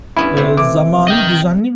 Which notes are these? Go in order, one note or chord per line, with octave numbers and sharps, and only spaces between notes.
G2 B3 C#4 E4
C3 A3
E3 D6
D#5 G5